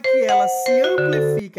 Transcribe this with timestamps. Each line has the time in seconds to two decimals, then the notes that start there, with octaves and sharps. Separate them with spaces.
0.04 C5
0.29 F#5
0.66 C5
0.84 F#4
0.98 D3
1.13 A4